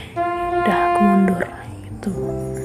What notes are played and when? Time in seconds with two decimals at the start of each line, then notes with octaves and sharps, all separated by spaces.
0.17 F4
0.51 F4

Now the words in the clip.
ya udah aku mundur itu